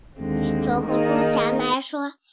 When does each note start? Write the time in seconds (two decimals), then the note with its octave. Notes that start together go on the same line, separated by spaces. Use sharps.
0.17 D#2 D3 G#3 C4
0.86 D#3 A#3 D#4 G#4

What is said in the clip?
粉红猪小妹说